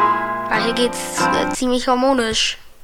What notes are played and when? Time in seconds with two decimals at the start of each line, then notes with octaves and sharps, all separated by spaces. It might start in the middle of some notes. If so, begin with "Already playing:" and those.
Already playing: A#2 G#3 E4 G#4
0.53 G2 F3 C4
1.17 G2 F3 C4